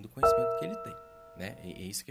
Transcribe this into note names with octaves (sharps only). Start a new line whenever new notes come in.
A#4 E5 E6